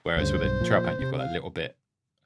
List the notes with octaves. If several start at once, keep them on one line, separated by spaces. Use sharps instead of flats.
D2 G2 C#3 C5
B1 G2
A#2 F3
C3 C4
F5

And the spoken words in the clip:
Whereas with a trail pant, you've got that little bit,